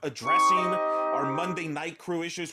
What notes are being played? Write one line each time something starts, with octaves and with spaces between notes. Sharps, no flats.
C4 D#4 G4 C#6
D#5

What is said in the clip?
addressing our Monday night crew issues.